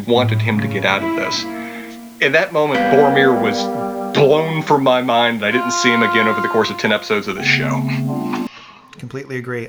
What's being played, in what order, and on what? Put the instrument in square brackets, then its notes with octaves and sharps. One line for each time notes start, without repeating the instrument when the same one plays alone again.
[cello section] A2
C#3
E4
A#3
[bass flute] G3 [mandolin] A#3 G6 [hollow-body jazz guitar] B3
[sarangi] F4
[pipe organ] C#3 A3 B3 C4
G3 B3 C4 D4 F4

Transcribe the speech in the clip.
wanted him to get out of this. In that moment, Boromir was blown from my mind, and I didn't see him again over the course of ten episodes of this show. Completely agree.